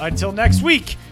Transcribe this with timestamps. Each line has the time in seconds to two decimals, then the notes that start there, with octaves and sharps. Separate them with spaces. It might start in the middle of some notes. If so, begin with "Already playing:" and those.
0.11 F2
0.45 F#2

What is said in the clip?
until next week,